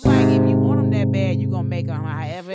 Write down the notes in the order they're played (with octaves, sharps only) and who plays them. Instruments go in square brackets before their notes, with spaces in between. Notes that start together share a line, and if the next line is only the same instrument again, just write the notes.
[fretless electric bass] G#2 C3